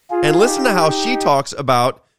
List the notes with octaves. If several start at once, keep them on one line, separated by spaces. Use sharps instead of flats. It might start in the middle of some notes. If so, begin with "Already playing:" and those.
F4 G#4
D#4 G4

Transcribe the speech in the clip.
And listen to how she talks about